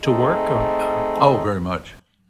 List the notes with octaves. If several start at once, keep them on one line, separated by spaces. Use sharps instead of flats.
A3 C4 D#4 G#4 A4 D#5